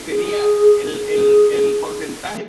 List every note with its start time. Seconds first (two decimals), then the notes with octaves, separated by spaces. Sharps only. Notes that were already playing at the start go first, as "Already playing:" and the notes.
0.11 G#4
1.08 G#4